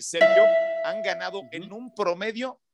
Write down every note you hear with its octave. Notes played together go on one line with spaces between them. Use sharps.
E5 F5